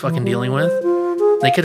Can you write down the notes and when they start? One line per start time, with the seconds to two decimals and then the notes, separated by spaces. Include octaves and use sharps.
0.03 E3
0.21 G3
0.57 C5
0.83 F4
1.19 G#4
1.41 F5